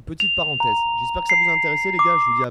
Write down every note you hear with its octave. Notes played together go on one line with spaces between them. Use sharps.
F7
A#5
C7
D6